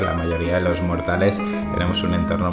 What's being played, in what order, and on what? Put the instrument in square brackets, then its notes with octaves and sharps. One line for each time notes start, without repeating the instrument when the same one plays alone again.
[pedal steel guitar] D#5
C#5
B4
[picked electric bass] C#4 [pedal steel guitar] A#4
[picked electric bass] C#4 [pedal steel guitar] D#4
[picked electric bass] C#4 [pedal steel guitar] E4
[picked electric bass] G#3 [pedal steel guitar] G4
[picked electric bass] G#3 [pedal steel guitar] G#4
[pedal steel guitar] E4
[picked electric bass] D#2 [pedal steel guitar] D#4
[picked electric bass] G#3 [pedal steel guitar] D#4
[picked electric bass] G#3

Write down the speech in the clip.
la mayoría de los mortales tenemos un entorno